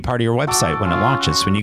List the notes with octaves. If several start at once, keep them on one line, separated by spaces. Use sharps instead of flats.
F#4 A4 D6
C#4 F4
F#4